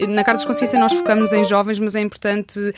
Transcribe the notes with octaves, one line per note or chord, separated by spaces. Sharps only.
G#4
G5
D4
D5
G#4
G5
F4
D#5
D5
A#4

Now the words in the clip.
Na Cartas Consciência nós focamos em jovens, mas é importante